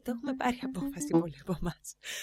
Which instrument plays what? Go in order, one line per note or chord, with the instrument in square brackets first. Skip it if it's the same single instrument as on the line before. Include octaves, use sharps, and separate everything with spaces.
[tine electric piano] A#3
C4
B3
C4
C#4
D4
[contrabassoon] E3